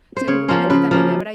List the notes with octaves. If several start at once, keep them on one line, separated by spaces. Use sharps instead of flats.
C5
C#3 C#5
F3 A#3 C#4 C5
C#3 B4
F3 A#3 C#4